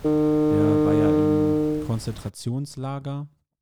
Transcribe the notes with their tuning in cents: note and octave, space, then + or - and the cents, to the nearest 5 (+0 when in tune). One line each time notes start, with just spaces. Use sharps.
D#3 -40